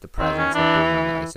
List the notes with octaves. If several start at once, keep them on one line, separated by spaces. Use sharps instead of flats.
D#3 C4
C#4
E3 D4